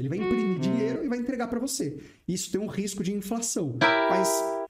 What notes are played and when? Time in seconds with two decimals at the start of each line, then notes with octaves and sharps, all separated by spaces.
0.19 F#4
0.59 C3
3.81 E4 G4 A#4 E5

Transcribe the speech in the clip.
Ele vai imprimir dinheiro e vai entregar para você. Isso tem um risco de inflação, mas